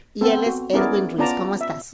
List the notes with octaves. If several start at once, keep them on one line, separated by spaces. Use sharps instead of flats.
B3 C4 A4
F#4
B3 C#4 E4 G#4 A#4 D5
B3 C#4 F4 D5 A5 A#5
E5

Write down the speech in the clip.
Y él es Edwin Ruiz. ¿Cómo estás?